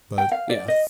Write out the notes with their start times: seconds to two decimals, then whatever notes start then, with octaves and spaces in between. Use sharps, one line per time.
0.18 G5
0.32 F5
0.50 D5
0.68 D#5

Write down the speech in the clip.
But yeah.